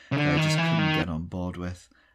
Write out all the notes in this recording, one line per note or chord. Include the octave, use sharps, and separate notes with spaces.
C#3
D3
D#3
E3
D#3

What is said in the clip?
that I just couldn't get on board with.